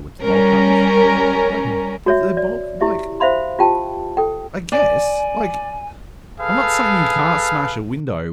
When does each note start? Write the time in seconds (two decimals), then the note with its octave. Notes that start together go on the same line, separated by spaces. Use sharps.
0.21 G3 C#4 A#4
2.06 F#4 C#5 E5
2.37 D5
2.81 E4 G4 E5
3.20 C5 E5 F5 B5 C6
3.59 F4 G4 G5 A5
4.17 A4 G5
4.72 D5 G#5
6.40 G#4 A4 B4 F5